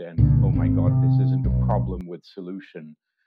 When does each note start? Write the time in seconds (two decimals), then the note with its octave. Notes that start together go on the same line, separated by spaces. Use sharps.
0.18 C2 A#2 D3
0.53 G#1 C4
0.87 C3
1.44 B1